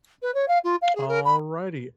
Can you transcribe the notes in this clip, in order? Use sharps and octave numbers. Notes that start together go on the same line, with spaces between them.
B4
C#5
F5
F4
F5
G#4
A#4
B5